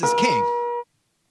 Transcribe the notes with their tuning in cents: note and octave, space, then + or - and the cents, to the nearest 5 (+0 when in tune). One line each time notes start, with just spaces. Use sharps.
A#4 +45 E6 +15